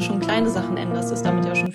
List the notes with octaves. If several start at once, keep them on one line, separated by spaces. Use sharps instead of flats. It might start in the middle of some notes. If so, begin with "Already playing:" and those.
Already playing: A#2 F3 A#3
E4
A#2
A#3
F3